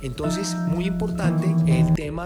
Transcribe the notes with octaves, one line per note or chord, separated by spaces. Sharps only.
F3 D#4 E5 A#5 A6
D#3 E3 A#3 B3
D#2